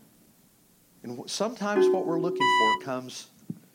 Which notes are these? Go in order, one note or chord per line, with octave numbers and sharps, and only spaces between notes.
C#4 D#4 F#4
B5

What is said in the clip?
And sometimes what we're looking for comes